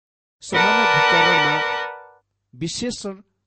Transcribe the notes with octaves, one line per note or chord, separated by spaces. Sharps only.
A#4 B4 D5 F#5 A5 D6